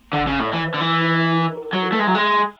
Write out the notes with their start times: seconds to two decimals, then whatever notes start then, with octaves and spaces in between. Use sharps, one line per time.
0.13 D3
0.27 C#3
0.40 A2
0.53 E3
0.74 D3
0.80 E3
1.73 F#3
1.92 A3
1.99 G#3
2.07 F#3
2.15 G#3